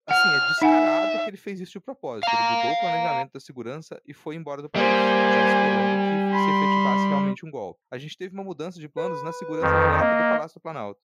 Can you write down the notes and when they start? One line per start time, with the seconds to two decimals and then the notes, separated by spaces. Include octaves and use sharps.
0.11 F#5 F6
0.61 D#4 E5 F#5 G#5
2.23 F5 A#5
4.76 G3 A#3 C5 G#5
6.32 B5 C6
8.97 B4
9.62 F2 D#3
10.00 A#3 D#5